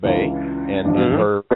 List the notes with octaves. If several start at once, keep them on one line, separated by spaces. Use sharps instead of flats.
C#2 C#3 E3 D4 F4
A1 G2 F3 D4